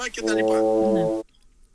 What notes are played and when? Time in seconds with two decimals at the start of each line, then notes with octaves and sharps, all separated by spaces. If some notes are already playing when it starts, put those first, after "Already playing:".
0.22 A2